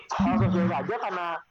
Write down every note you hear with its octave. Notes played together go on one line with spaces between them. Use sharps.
G3
C4
A3
A#2
F#3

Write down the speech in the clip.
Kalau Sociedad aja karena